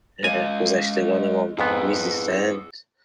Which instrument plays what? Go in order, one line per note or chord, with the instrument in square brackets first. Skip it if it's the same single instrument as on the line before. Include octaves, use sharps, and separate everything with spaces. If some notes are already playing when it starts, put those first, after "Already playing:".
[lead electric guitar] G#3 F5 [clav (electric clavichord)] G#5
[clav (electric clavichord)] F2 G#2 B3 [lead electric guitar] G#4 B4